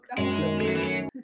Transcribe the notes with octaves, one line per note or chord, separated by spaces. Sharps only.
F#2 G#3
D#3
G#3 A3
F#3
E3
F#3 C#4